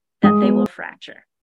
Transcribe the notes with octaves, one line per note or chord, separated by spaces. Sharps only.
G#3 D#6
B3